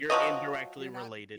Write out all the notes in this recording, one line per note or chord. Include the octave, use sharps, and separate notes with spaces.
F3 F#3 C#5 D#5